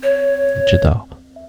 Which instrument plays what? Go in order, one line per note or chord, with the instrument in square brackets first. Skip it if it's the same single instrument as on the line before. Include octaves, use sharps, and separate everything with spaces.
[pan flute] C#5